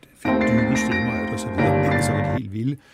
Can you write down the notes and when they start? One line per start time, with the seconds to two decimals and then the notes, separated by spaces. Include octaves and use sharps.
0.25 D#2 D#3 A3 C4 A#6 D7
0.41 A6 C7
0.58 A6 C7
0.75 A#6 D7
0.92 A#6 D7
1.58 G1 G2 D#3 A#3 D4 A#6 D7
1.91 A6 C7
2.14 A#6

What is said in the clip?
fik dybe stemmer af det og så videre. så var de helt vilde,